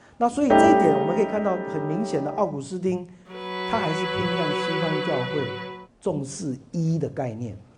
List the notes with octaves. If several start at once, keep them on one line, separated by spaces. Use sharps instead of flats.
G3 A3 C#4 D#4 G4
F#3 B4